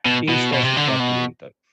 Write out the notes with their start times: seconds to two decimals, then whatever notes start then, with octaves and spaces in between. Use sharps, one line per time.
0.06 B2
0.29 B2
0.53 B2
0.65 C3
0.77 D3
0.89 C3
1.00 B2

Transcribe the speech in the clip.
en die staatsdepartemente.